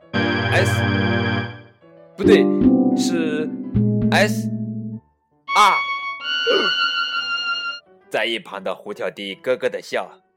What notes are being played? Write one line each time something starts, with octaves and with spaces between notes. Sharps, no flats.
G2 A#2 G6 G#6 D7
G3 D4 F4 G4
B3 C4 E4
A#2 G#3
A3
C#6
F6 F#6
F6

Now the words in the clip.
S，不对，是 S 啊。在一旁的胡小弟咯咯的笑，